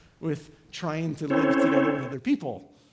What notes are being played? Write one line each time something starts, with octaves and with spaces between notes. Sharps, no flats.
C4 C#4 E4 A4 C5 C#5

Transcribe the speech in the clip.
with trying to live together with other people.